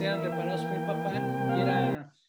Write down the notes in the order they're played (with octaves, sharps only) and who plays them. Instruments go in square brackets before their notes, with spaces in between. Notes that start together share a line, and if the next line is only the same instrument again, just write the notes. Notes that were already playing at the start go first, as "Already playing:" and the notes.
Already playing: [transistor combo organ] E3 A#3
E5
G5
C3 G3 A#3
F5
G5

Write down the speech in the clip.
eran reparados por mi papá y era